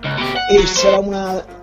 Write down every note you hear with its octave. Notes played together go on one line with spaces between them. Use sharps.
C#2
B2 G4
F#5
F#3
A4 C5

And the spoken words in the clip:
e sarà una,